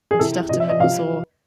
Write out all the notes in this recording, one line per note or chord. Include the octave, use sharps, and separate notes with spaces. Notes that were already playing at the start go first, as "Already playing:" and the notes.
G#4
C3 E3 A4
C3 F3 D#5
E5
D#5
C3 F3 F5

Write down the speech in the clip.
Und ich dachte mir nur so,